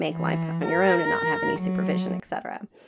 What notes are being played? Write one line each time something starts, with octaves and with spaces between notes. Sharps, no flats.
E3
A#4
F#3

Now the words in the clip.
make life on your own and not have any supervision, etc.